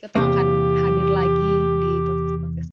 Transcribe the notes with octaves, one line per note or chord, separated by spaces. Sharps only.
E2 C3 A#3 G4